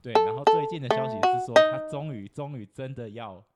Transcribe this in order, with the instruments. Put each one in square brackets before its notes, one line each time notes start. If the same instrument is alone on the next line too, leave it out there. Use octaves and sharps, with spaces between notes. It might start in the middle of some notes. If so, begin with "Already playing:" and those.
[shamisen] A4
A4
A3
F#4
D#4